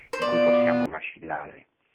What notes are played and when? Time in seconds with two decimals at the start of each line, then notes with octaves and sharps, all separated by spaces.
0.13 C5
0.22 B2 B3 F4 D5